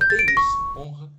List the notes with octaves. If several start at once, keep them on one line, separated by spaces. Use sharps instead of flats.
G6
A6
D7
A#6
C#6